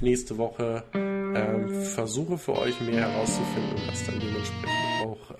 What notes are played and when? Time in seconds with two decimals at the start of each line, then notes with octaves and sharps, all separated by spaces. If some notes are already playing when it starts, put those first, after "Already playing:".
0.95 G3
2.55 F4
2.92 D3 G3 A#3
3.28 F#3 A3 C4 D4
3.77 F#2 A#2 D#3 B3
4.20 A#3
4.66 A#2 D#4 E4 A#5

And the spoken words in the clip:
nächste Woche ähm, versuche für euch mehr herauszufinden und das dann dementsprechend auch